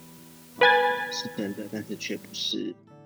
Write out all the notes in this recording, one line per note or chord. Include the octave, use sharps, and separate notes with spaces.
B4 G#5 A6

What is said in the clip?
哦是真的，但是却不是。